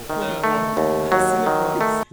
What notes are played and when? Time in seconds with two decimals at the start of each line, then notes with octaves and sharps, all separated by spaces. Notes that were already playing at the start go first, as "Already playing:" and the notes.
0.10 D#3
0.44 A3
0.77 D#2
1.12 F#3
1.46 D#3
1.81 A3